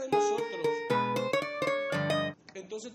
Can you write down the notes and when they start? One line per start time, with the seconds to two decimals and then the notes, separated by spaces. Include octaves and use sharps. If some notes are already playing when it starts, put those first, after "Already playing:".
0.12 G#4
0.38 A#4
0.64 A#4
0.90 B2 G#3 B3 B4
1.16 C5
1.33 C#5
1.42 D5
1.62 C5
1.67 C#5
1.92 G2 D3 F3 D5
2.10 D#5